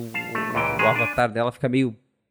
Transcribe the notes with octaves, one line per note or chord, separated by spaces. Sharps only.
F5 A5
A3
C#2 A#2 E3 G5
D#3 G#3 G#4
D4 G#5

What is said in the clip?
o, o avatar dela fica meio